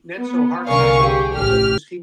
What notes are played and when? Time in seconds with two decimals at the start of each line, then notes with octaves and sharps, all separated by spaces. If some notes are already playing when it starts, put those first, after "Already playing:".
0.17 B3
0.69 C2 D3 A#4 F5 G#5 C#6
1.01 G4 G#4
1.34 A1 A2 G4 F6